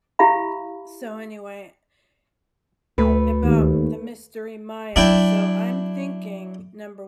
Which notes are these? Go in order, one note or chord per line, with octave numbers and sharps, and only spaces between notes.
E4 G4 E5 F5 B5
D2 A3 B4
D#2
F#3 D4 E4 G5